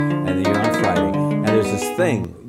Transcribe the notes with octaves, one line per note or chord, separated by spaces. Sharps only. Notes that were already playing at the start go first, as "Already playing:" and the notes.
Already playing: D3 E4
F3
C#4
F3 D#4
E4
A#3 D#4
E4
F3 D#4
G2 D4
D3
G#3
G3 D#4
B3
G#4
A#2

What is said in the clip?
And then you're on Friday. And there's this thing